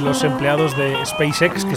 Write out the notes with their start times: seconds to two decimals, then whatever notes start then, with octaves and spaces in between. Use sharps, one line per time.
0.07 C4
0.20 C4
0.39 E4
0.58 F#4
0.72 C#5
0.95 A#4
1.07 D#5
1.31 E6
1.55 G3